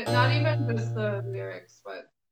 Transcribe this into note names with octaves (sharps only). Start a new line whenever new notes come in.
A#2 D4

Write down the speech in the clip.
it. Not even just the lyrics, but